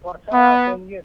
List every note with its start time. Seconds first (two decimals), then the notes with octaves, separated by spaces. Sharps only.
0.32 B3